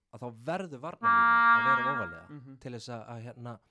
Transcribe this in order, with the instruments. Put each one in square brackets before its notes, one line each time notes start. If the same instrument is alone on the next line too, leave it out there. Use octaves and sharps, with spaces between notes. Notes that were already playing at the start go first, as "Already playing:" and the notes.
[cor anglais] A#3